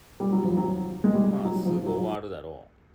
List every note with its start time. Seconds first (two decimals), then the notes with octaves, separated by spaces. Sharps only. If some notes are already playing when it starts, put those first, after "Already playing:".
0.20 G3
0.32 F#3
0.44 F3
0.57 F#3
1.04 G#3
1.14 G3
1.45 F#3
1.66 F3
1.87 F#3